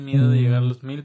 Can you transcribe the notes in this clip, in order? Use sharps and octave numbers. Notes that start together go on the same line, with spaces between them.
C#3
B2